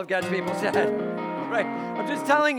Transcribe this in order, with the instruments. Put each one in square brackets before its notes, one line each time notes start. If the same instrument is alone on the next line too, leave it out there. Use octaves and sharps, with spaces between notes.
[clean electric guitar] F3 [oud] F#3
[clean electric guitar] D#4
[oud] G3
[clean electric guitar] C#3
[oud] G#3
[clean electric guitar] A#3
F3
D#4
C#3
A#3
F3
D#4
C#3